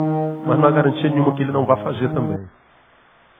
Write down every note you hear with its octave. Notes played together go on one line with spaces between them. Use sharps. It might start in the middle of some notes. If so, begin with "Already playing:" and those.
Already playing: D#3
D#3
C#3
G#2
D#3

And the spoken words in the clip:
Mas não há garantia nenhuma que ele não vá fazer também.